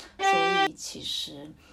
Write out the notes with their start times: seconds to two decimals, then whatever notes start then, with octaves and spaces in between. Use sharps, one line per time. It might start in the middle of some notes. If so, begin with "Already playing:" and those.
0.20 G4